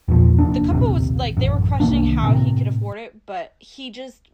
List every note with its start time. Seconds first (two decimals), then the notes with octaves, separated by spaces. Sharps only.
0.08 E2 A#2 F3
0.39 F1 D#2 D4
0.71 A#1 D#2 A2 C3
1.37 A1 F#2
1.80 C2 D#3 A#3 D4
2.23 A2 C3